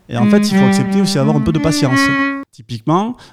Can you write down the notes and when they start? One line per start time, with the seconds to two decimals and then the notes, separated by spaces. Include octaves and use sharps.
0.18 G#3
0.51 G3
0.87 G3
1.21 A3
1.57 D4
1.90 C#4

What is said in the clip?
Et en fait, il faut accepter aussi d'avoir un peu de patience. Typiquement,